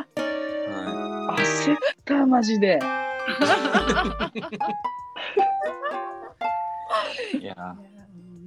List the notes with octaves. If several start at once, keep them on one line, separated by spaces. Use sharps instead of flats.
C#4 D#4 D5
G#3 E4 F#4 D#6
D#3 E4 G4 D5 G#5 A#5
A5
C4 C5 G#5 D6
D6
G3 A3 A4
G#1 D5
G#5
B5
G5
F4 B4
F4 G4 C#5
F5 A5